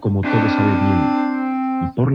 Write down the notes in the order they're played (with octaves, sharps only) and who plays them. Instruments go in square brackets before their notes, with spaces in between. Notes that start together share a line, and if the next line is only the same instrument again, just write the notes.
[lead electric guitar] C4 A5 [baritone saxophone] D4